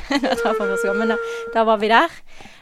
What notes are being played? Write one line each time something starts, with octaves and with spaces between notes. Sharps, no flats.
C5
A#4
A4
A#4